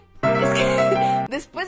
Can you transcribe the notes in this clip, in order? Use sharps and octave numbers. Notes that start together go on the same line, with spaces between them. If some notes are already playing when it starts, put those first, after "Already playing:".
C3 G3 A#3 E5
E5
C#5
C5
E5
G5